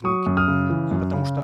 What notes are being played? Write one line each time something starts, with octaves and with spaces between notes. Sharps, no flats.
F#3 C#6 D#6
F#2
D#6 F6
C#3
E3
F#2
C#3